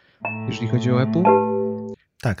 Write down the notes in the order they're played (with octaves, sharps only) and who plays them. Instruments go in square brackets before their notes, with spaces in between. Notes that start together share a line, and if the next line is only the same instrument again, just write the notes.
[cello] A2 A3 [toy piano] A#5
[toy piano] G4 B4 A5